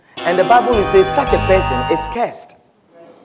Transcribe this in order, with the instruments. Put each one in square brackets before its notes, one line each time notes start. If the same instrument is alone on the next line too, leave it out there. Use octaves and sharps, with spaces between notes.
[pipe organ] C4 F4 [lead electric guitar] F#4 B4 [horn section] C#5 D#5 G5
[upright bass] A1 D4 [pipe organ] D#3 B3 [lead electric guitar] B4
[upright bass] G#1 G#2 [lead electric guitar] G#5 A#5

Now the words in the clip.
And the Bible says such a person is cursed.